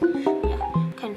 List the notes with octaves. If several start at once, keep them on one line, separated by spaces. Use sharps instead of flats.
E4 F4 F#6
C#4
D#4 G4 D#5 E5 F#5 A#5
C2 G#4 A5 E7
G5 G#5 A#5
E3 C6